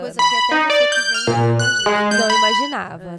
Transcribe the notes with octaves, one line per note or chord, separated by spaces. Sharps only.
B5
D#4
D5
G6
F6
A#2
F#6
G#3
G6
B5